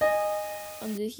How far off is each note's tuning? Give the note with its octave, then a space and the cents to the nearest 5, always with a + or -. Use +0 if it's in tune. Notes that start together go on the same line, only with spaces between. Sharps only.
D#5 -15 G#5 -15